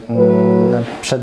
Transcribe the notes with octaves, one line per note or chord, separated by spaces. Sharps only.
F#3 B4